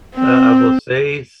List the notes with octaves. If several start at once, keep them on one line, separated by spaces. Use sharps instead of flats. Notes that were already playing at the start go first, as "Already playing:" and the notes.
C4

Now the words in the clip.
uh, a vocês.